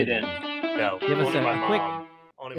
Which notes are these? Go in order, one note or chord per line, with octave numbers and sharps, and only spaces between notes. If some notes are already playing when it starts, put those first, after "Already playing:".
D4
D4
E4
D4
G3
G3
E3
E3